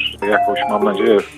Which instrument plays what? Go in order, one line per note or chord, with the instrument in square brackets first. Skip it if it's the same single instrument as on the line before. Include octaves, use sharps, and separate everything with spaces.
[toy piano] A#5
F5
C5
G#5
G4
G#4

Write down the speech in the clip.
jakąś, mam nadzieję,